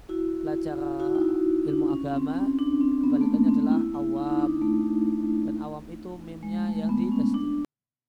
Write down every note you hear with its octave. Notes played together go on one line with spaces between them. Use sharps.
E4 F#4
E4 F#4
D#4
E4
D4
C#4
C4
C#4
D4
C4
B3
A3
A#3
C4
E4
E4
D#4
D#4
D4
A3
G#3
A3
B3
C#4
D4